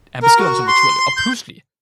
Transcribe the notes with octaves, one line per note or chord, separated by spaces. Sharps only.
A#4
F#4
C6
G6